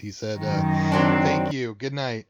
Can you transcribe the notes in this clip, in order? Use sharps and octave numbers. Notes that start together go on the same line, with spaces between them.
F#2 D#3
F#3 C4 D4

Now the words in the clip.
He said, uh, "Thank you, good night.